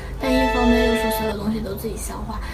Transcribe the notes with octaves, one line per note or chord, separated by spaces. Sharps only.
A4 E5 A5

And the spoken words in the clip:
但一方面又说所有东西都自己消化。